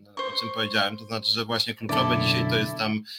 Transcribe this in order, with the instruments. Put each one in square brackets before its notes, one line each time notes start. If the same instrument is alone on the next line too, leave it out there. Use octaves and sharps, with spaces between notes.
[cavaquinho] C5 C#6
[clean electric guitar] F#2 B2 D3 [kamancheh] E4 [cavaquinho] A4 D5